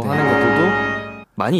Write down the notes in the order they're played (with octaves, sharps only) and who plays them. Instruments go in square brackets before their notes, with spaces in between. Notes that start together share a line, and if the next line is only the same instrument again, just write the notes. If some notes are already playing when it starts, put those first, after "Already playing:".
[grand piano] A#1 G#2 F#3 [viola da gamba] G3 A3 G#4 [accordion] C#4 [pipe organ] D#5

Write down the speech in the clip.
네, 하는 네. 것들도 많이